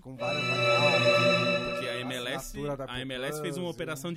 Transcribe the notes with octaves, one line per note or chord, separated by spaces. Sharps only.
B2 F3 D5 E6